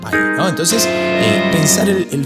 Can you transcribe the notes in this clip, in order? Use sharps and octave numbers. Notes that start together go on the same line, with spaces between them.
D#4 G#4 A#4
F#2 F4 C5 E5
G3 D#5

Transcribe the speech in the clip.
país. Entonces, eh, pensar el,